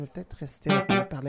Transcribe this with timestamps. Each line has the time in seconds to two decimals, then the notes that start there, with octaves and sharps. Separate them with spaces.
0.70 G3
0.90 G3